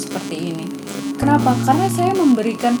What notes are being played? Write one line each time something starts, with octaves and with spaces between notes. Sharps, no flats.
A#2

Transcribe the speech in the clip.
seperti ini. Kenapa? Karena saya memberikan